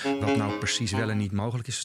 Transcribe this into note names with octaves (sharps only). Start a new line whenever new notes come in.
C#3
C#3
G#2
C3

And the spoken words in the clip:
Wat nou precies wel en niet mogelijk is.